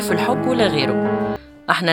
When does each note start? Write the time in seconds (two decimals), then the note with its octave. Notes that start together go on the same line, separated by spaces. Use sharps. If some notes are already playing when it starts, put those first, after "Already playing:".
Already playing: G#3
0.08 A2
0.32 E3
0.57 A2
0.81 G#3
1.05 A2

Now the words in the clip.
في الحب ولا غيره. إحنا